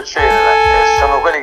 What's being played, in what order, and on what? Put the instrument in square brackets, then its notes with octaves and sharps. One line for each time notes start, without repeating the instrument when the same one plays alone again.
[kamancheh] A4 G#5